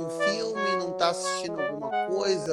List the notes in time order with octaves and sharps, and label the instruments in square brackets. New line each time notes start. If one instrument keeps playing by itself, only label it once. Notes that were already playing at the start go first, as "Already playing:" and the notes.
Already playing: [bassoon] E3
[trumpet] D5
[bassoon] F#3 [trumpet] C#5
[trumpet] C#5
[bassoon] G#3
[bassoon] F#3 [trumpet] D5
[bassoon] G#3
A3
[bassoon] G#3 [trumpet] F#5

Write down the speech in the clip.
um filme, não está assistindo alguma coisa,